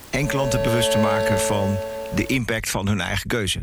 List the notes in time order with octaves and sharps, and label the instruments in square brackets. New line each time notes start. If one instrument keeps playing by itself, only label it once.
[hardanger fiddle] A3 C#5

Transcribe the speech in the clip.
En klanten bewust te maken van de impact van hun eigen keuze.